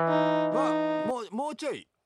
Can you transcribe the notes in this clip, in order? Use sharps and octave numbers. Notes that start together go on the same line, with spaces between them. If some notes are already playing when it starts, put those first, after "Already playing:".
Already playing: E3
D#4
D#4